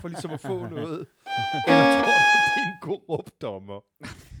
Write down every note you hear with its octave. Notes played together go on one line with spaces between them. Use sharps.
G5
A#3 C#4
G#5